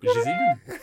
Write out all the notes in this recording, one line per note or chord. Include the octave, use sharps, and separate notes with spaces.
B4
A#4
F5